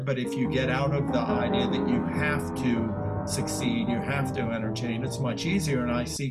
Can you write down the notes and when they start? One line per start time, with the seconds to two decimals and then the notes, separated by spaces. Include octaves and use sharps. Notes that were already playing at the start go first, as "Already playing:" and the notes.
0.24 C#3 A#3
0.45 D#2
0.66 D#2
0.87 E3
0.98 C#4
1.08 E2 C4
1.28 F#1 G#3
1.50 E3 G3
1.70 C#3 F3
1.92 E2
2.12 F#1
2.34 F#1
2.54 C3
2.75 G2
2.97 G#1
3.16 G#1
3.38 D#3
3.58 F2 F#3
3.80 G1
3.87 G3
4.00 G1
4.15 C4
4.21 C3
4.42 A#2 D4
4.63 A#1 E4
4.84 A#2 F4
5.05 A#1 A#4
5.25 C#3 A#4
5.47 D#2
5.67 D#2 A4
5.89 E3